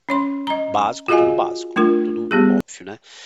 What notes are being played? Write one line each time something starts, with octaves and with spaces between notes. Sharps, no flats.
C#4 C#5 C6
D#5 A#5
F4 F#4 G#4 D#5 F5 G#5
A3 D4 F4 A#4
G3 B3 G4 G#4